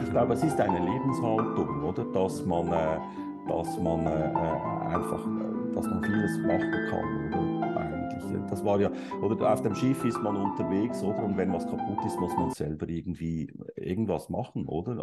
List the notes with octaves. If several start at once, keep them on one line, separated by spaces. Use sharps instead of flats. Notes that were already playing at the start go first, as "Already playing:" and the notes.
Already playing: E2 G3 F5
C3
F5
F4 G5
A5
C4
B5
E3 C6
A3 D6
B5
D3 C6
B3
D3
G3 F5
G5
A5
F4 B5
D4
E3 G5
G5
A3
E5
E5
E3 F5
G5
E4 A5
B5
E3 C6
A3 D6
A2
B3
A2 E6
A6
E3 G6
E4
B6
A6
A3 G6
A2 C6
E3 G5
F4 F5
C4
G2
F3
C4
G3 B5
C3 C6
E3 E6
F4 E6
E6
D6
D4 B5
A5
B2 E5
G3 E5
E5
A2 F5
B3 G5
A2 G5
A5
F3
B5
G5
C3 A5